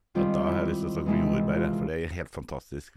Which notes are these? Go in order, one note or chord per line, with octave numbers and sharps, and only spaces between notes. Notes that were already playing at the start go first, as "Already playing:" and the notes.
G#2 D#3 G3 C4 F4
E4
F2 C3 E3 G#3 E4
F4